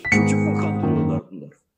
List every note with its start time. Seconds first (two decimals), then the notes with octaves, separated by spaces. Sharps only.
0.05 B6
0.12 G#2 D#3 G#3 B3 C#7
0.83 F#2 D#3 A#3